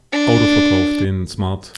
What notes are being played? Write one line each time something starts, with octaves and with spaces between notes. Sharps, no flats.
D4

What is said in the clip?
Auto verkauft, den Smart.